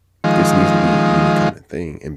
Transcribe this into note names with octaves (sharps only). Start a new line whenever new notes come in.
D#3 F3 G#3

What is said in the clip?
this needs to be an even kind of thing. And